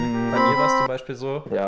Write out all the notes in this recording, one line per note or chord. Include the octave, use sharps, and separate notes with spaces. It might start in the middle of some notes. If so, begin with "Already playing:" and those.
Already playing: A#5
G4
C4 B5
C4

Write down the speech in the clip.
Mm. Bei mir war es zum Beispiel so, Ja.